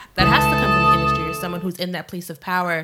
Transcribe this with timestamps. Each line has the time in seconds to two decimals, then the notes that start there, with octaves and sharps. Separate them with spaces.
0.19 C#2 E3 A4 A5 D#6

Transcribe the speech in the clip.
that has to come from the industry or someone who's in that place of power.